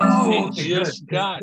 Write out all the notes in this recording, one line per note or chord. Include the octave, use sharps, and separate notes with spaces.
F#3 G#3 C4